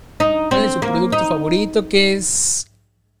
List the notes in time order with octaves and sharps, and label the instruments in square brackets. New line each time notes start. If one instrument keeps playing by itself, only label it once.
[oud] D#4
C4
A#3
D#4